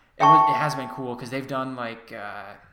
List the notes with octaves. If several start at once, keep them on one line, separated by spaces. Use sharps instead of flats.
E5 G5 A5 C#6